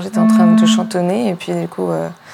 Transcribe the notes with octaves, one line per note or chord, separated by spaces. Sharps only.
A3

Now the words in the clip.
j'étais en train de chantonner et puis du coup